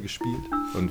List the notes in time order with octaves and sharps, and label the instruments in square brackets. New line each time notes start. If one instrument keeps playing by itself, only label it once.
[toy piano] E4
D4 E6